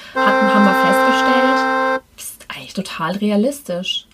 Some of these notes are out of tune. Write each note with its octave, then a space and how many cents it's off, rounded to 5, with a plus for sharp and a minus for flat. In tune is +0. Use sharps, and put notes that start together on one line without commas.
C4 +5 A4 +45 C5 +0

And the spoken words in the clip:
hatten, haben wir festgestellt, ist eigentlich total realistisch.